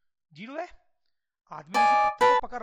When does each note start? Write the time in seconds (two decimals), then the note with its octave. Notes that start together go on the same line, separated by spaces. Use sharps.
1.74 D5 D#5 G#5
2.21 B4 A5